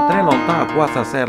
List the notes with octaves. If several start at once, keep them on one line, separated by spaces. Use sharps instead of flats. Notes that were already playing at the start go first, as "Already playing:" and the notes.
Already playing: D4
F2
A#2 D#4
A#2
A#2
A#2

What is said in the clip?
très longtemps à quoi ça sert